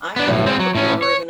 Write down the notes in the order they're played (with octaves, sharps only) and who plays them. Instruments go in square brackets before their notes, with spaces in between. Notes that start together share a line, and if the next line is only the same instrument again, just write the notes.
[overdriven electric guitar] B3 D4
B1 A2
G#3 C4
F#3
A2 C#4
C#5